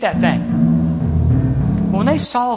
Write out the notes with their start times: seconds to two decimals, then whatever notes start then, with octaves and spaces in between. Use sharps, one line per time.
0.13 F3 A#3
0.49 E3 A#3 B3
1.00 E2 B2 D#3
1.30 B1 G#2 C#3 C4
1.60 G2 F3 G#3